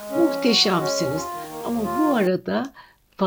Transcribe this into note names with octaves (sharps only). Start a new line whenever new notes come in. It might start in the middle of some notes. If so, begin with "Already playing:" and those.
Already playing: G#3
C#4
F3
F#4
G#3
C#4
D#2
F4
D#3
A#3
D#2
F4
D#3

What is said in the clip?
Muhteşemsiniz. Ama bu arada